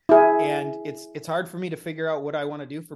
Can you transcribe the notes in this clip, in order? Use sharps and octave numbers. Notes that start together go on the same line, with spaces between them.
E4 G#4